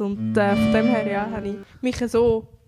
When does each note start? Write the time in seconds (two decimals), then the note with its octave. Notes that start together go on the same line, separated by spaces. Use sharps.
0.15 A2
0.49 D3 A3 D5
0.97 G3